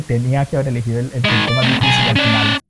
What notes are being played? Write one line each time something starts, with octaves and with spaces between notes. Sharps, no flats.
D#3 G#3
D5
A3 C4
B1 G#4
C#4 D5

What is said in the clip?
tenía que haber elegido el, proyecto más difícil y al final